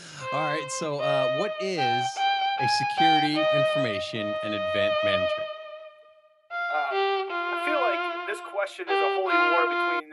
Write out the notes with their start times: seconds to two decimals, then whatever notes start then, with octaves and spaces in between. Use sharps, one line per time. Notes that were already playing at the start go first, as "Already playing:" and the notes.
0.22 C5
1.00 D#5
1.79 G5
2.18 G5
2.58 G#5
2.98 G5
3.37 D#5
4.16 D#5
6.52 F5
6.92 G4
7.31 F4
8.88 G4
9.27 F4
9.68 F4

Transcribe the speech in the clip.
All right. So, uh, what is a security information and event management? Uh, I feel like this question is a holy war between